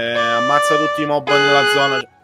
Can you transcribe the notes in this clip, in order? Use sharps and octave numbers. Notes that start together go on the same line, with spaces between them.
D5
G#4 F#6